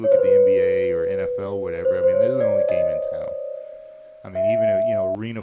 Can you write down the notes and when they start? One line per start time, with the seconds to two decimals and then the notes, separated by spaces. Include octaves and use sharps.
0.04 C#5
0.12 C5
0.19 B4
1.85 C5
2.03 C5
2.13 C#5
2.41 D5
2.69 D#5
4.35 E5